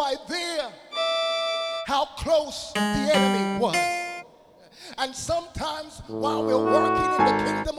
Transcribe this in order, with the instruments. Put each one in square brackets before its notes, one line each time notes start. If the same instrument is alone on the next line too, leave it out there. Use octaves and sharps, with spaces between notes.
[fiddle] E5 D6
[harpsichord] G#3
G3
F4
[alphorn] A2
[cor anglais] F#4
[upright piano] G#1 A4 G#5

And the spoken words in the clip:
idea how close the enemy was. And sometimes while we're working in the kingdom